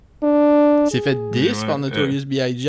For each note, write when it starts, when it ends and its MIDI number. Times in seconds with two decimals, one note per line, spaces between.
0.23 0.90 62
0.91 1.41 68